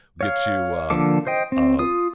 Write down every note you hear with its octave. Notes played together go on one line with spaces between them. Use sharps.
C#5 F5
D3 F3 A#3 A4 D6
C5 D#5 G5
C4
F4 D#6